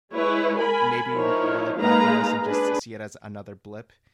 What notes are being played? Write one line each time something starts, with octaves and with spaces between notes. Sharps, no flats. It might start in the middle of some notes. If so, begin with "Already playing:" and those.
G#3 E4 B4 C#5
A#4 G#5 B5
F3 D#4 E4 A#4 C#5
G#3 A#3 D#4 B4 F5 A#5
D4 G#4 B4